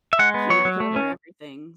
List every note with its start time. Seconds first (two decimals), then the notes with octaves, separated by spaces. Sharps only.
0.13 E5
0.19 G#3 F#5
0.34 B3
0.50 F#3 C#5
0.65 F#3
0.80 A3
0.96 C#4